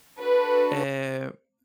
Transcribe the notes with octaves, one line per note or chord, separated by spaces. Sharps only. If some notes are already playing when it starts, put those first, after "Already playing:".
D4 F#4 A4 B4